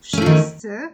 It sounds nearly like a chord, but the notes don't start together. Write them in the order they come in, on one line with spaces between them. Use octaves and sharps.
C#4 A3 F3 D#3